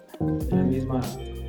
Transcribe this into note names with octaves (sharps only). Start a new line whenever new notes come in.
D#2
C#3 F#3